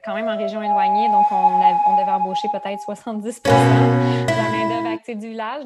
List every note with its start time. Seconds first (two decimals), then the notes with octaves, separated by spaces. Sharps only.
0.03 E5
0.63 G#5
3.45 B2 A#3 C#4
4.28 E4